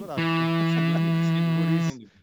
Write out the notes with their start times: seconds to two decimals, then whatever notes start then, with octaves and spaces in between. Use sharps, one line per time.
0.18 E3